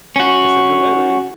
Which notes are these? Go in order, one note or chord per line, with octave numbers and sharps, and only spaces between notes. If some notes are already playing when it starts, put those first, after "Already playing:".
C#4 F#4